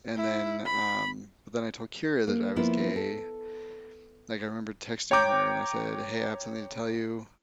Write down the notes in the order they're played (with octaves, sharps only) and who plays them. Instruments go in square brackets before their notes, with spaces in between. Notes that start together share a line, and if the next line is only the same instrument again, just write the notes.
[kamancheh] E4
B5
[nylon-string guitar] A#3
F3 A#3 B3 E4
A4
[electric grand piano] C#5 G5 A#5 D6 G6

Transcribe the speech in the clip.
And then, um, but then I told Kira that I was gay. Like I remember texting her and I said, "Hey, I have something to tell you.